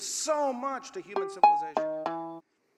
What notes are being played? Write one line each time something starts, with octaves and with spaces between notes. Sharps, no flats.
G4
G#5
D#3
E3